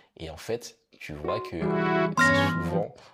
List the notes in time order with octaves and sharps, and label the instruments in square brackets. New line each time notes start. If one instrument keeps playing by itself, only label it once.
[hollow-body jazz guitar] F#4 C6
[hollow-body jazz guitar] E3 G3 G#4 [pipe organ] E4 F#4
[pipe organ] G2 C#4 C#5 [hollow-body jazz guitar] E3 B3 [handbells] C6 F6 A#6
[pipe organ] F3